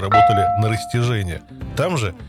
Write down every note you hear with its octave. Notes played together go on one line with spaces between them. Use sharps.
F5 E6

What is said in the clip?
работали на растяжение. Там же